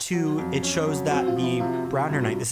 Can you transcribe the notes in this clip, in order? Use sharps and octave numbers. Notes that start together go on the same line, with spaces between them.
F#3
F2
C#4
F#3
C4 F#4
F4
F3
E4
C3 F4
C3
G2